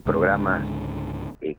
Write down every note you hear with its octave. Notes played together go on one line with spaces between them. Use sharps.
C#2 G#2 D3